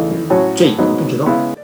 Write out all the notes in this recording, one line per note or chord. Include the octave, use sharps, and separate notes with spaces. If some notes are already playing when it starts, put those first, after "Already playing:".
Already playing: E2 C#3 E3 A3 D#4
A2 F#3 C#4 F#4
G#2 F#3 B3 D#4
C#3 G#3 B3 E4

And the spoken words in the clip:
嗯，这也都不知道